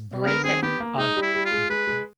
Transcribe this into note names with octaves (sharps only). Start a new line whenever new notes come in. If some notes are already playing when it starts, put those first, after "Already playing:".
B3 A#4
C4 G#4
B3 G4
A#3
G#3 D#4
G3
E4
G3
F4
G#3
G#3 B4
G#3